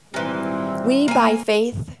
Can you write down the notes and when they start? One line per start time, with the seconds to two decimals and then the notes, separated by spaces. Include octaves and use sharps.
0.14 G#1 A#2 E3 G3 C4
1.08 A#3 G#5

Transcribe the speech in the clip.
We, by faith,